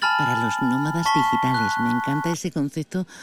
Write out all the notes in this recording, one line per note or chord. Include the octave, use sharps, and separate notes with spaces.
G#5 A5 B5 F6 A6 F#7
A5 C#6 B6 G7
F#6